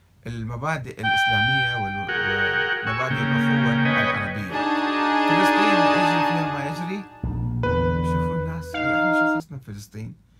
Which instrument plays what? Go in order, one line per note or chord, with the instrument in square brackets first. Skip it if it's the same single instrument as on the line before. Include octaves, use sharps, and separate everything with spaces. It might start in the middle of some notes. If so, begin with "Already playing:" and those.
[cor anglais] G5
[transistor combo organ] F#4 G#4 A#4 F#5 G5
G#5 C#6 E6
C#3 A#3 G5
B4 C#5 D#5 G5 G#5
[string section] D4 D#4 F#4 G#4 A5
[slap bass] A#1
[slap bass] E2 D3 [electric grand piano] B4
[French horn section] D#4 [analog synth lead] F5